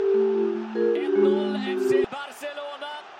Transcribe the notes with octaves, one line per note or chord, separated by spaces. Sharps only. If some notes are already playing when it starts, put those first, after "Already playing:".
Already playing: G4 A4
A3
F4
A3
F4 G#4 A#4
D4 F#4
G4
G#3 F#4 G#4
C4
C4
F#4
C4 G4
F#4 G#4